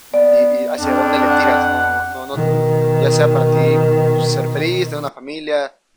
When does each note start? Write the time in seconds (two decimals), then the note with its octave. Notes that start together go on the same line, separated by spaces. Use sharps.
0.14 B3 D5
0.79 F2 D4
1.30 F#5
2.34 B2 D#3